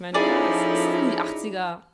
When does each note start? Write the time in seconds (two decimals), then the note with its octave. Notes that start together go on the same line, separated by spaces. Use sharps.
0.14 F3 C#4 D#4 E4 G#4 A4 D5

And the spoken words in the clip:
meine, ja, es, es sind die 80er,